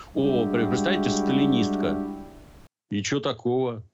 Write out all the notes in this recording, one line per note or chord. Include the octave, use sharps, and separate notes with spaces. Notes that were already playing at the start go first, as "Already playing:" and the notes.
G3 G#3 D4 E4 F#4 G4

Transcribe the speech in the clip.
О, представляете, сталинистка. И что такого?